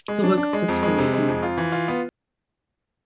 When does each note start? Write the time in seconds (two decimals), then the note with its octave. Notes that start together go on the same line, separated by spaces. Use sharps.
0.08 G#3
0.24 D4
0.38 D4
0.53 G#3
0.68 F2
0.83 G#3
0.98 C3
1.13 G#3
1.28 F2
1.43 F4
1.58 E3
1.72 F4
1.88 B3